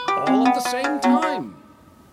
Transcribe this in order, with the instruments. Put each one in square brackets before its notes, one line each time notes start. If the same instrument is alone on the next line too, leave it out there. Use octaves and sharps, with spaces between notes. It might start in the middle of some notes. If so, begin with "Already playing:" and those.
Already playing: [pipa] B4
G4
[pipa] G#3 [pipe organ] C4
[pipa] B3
B3
C#3
[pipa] F#3 [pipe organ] B3
[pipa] F#3